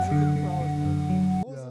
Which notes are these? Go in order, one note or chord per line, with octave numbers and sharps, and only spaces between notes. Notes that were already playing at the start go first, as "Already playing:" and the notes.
Already playing: F#2 F#5
D3
D3
D3
F#2
F#3